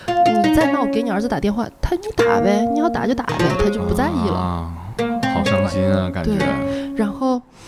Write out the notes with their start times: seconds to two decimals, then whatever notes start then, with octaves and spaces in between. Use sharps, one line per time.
0.08 F4
0.26 F4
0.44 D#4
0.61 C#4
2.19 A#3
3.29 D#3
3.39 F3
3.50 F#3
3.59 G#3
4.99 A#3
5.23 C4
5.46 C#4
6.40 C#4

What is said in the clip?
你再闹，给你儿子打电话，他你打呗，你要打就打呗，他就不在意了。啊，好伤心啊，感觉然后